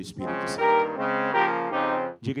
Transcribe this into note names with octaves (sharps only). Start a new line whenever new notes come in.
C#3 F3 G#3 C4
G2 D#3 A#3 G4 A#4
C#3 G#3 C4
C#3 F3 A#3 G4 A#4
F2 C#3 F3 C4 D#4 G4